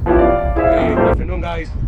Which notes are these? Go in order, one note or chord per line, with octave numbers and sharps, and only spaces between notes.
F3 B3 C#4 E4 G4
D5 F5
E4 G#4 C5 E5 F5
A#1 E2
A2 G3 A3 A#3 G4 C5